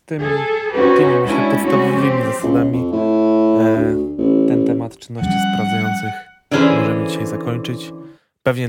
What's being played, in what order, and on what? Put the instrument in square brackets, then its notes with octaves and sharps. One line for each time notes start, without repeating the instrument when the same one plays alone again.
[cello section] G#4 A4
C4 C#4 D#4 F#4 G4 B4
G#3 C#4 D4 E4
G3 G#3 C4 C#4 F#4
F3 C4 G4
[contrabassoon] C#2
F2
A2
D2
A1
[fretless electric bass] F3 G3 C#4 [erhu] F#5
[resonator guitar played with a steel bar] D3 E3 C#4 G#4 C5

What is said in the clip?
tymi, tymi myślę podstawowymi zasadami e, ten temat czynności sprawdzających możemy dzisiaj zakończyć. Pewnie,